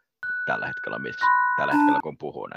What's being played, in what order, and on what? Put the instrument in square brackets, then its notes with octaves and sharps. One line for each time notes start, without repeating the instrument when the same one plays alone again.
[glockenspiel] F#6
[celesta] B5 C6 A#6 [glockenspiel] F#6
[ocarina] D4 [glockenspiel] A5 A#5